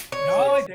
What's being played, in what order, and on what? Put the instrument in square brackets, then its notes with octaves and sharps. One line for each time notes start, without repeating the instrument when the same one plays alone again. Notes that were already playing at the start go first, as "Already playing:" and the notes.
[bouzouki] C#5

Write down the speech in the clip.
Grababa sí, y te